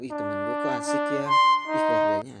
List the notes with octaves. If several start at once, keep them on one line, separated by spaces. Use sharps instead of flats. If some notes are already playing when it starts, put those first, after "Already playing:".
D4
D4
C6
D#4